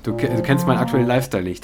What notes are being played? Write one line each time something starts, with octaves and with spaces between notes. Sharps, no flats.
A#2
F3
F3
A#3
A#2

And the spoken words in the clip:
Du, ke- du kennst meinen aktuellen Lifestyle nicht.